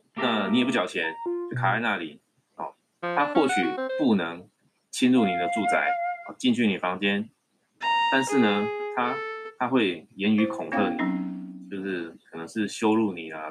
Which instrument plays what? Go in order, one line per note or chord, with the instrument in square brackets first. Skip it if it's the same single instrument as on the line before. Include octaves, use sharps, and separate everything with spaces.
[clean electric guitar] A3 A#3 G4 A#4 E5 A5
[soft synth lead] A#5
F4
B2
[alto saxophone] F3
D4
C#4
F#5
F#4
C4
C5
[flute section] F5
[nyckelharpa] A#5
G#4
A4
[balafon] E4 C5
B3 C#4 E4 C#5 F5 G5
F#3 C4 C#4 D#4